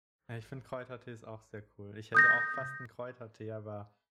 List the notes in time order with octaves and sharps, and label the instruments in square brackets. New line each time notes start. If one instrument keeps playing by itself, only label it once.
[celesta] D#6 G6 A#6